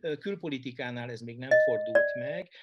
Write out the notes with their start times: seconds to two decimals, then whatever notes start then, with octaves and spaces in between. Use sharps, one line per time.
1.51 D#5
1.95 D5